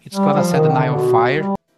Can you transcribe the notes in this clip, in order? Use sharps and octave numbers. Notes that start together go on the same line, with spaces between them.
G3
F3
D#3
D3
B2
G3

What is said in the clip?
It's Gonna Set the Night on Fire.